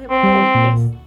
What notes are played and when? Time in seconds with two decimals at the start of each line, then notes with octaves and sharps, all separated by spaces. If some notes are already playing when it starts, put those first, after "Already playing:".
0.10 C4
0.23 G3
0.55 A#2